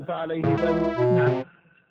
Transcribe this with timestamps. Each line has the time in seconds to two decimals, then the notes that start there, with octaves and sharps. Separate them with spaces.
0.44 A2 C#3
0.58 C#2 E4
0.96 B2
1.26 C3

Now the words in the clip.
فعليه دم. نعم.